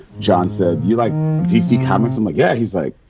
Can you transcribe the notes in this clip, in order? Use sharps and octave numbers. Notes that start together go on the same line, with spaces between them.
G#2
A#2
D#3
F3
C3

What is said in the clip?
John said, "You like DC comics?" I'm like, "Yeah." He's like,